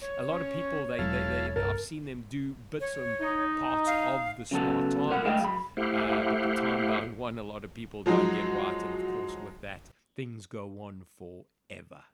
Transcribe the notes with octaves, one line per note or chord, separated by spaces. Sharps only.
C#5
C#4
E1 F#3 G#3 E4 A4 F5
G1 C2 A4 A#4
C#5
D#4
F5
C#3 F#3 B3 A4
B1 G#2 A#4 F#5
G#3 A3 G#4 D#5 F5 G5
F#2 B5
A3 E4 G4 C5 F5 F#5
F3 F#3 G#3 D#4